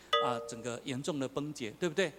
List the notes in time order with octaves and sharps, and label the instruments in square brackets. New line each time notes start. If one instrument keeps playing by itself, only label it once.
[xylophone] A#4 D5 D#6 B6 F#7